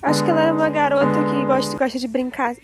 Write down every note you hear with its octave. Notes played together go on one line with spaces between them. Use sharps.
D3 G#3 B3
D3 G#3 B3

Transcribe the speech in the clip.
Acho que ela é uma garota que gosta, gosta de brincar.